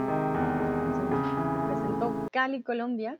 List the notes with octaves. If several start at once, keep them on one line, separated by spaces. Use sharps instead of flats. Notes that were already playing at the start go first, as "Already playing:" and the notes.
Already playing: C3 G#3
D#3
E2
G#3
C3
C#3
E3
A3
C#3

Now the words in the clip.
Entonces, mira, te presento Cali, Colombia.